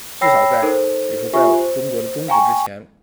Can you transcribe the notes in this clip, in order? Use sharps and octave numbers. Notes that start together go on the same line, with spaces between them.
C#5 G5 B5 E6 A#6 C7
D#4 A4 A#4 C5
F4 G4 E5 G#5 C#6
C5
F5 G5 G#5 A#5 C#6